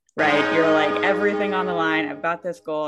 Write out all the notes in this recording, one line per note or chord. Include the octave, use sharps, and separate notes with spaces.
G2 G#3 D#4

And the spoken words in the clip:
right? You're like, everything on the line. I've got this goal.